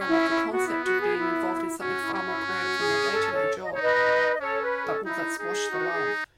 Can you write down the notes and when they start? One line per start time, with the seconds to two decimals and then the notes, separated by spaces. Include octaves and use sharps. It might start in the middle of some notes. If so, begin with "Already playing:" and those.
Already playing: C#4
0.08 E4
0.30 E4
0.52 B3 F#4
0.68 E4
0.84 F#4
1.00 G#4
1.16 E4
1.81 C#4 F#4
2.03 E4
2.14 C#4
2.24 E4
2.46 F#4
2.78 G#4
3.11 A4
3.33 A4 C#5
3.64 D#5
3.73 D#4 C#5
3.82 B4 D#5
4.35 D#5
4.41 C#4 A4 C#5
4.63 B4
4.84 A4
5.06 D#4 E4
5.38 D#4 G#4
5.70 F#4
5.92 G#4